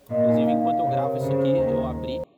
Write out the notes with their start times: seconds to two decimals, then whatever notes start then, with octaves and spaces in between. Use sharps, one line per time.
0.10 A#2 D#5
0.28 D#4
0.47 F5
0.66 F5
0.84 C3 C#5
1.02 A#4
1.21 C#3 C5
1.39 C5
1.58 D#2 D#3 A#5
1.76 C5
1.94 C5